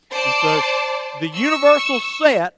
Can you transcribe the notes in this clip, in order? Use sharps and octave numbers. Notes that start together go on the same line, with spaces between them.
C5 D5 A5 D6
C#6 E6